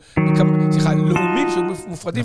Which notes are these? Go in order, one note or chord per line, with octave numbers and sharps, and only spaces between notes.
D#3 F#3
D#4 F4 F#4 A5 C6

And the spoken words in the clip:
בין כמה סליחה, לאומים שהיו מופרדים.